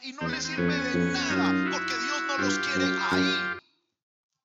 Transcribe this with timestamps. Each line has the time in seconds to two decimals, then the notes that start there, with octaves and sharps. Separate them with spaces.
0.21 E2 C4
0.29 B3
0.33 C4
0.45 C4
0.57 F2 B3 C#4
0.94 F2
1.30 F#2 D#4 F4
1.66 E4 F#4
2.39 G2 F4 G4
2.75 F#2
3.11 F#2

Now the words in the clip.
y no les sirve de nada porque Dios no los quiere ahí.